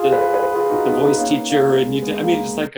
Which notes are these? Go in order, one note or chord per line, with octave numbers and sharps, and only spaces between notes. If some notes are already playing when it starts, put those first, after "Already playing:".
Already playing: F4 G#4
G#4 B4
G#4 B4
F4 G#4
D#4 F#4
B3 D#4
B3 D#4
A#3 C#4
A#3
G#3
G#3 B3
A#3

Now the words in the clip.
the with the voice teacher and you do, I mean just like